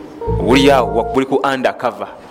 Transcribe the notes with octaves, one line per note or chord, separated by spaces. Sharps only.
A#4
A#1 A2 E3 A4
A#4
F5